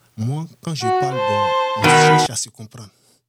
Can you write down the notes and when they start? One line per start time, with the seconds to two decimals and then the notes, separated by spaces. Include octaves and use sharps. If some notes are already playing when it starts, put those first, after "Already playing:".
0.82 F#4
1.13 C5 A5
1.84 B2 D#3 B5